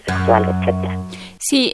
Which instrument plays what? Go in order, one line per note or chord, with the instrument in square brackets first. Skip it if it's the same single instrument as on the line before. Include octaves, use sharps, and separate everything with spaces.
[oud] F#2